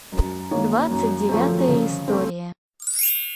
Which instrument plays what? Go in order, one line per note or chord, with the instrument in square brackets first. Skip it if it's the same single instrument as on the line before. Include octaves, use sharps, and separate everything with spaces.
[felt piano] F#2
D#3 A#3 C#5
F#2
F3 A3 C4
C#3
A3 C4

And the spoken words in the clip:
Двадцать девятая история.